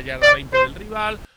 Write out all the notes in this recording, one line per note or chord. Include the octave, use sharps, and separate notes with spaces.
D5
C5